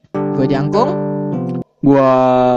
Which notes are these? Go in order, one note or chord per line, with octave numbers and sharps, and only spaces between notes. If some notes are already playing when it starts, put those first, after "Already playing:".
D3 G3 D4 G4
D3 G3 D4
C3 F3 B3 F4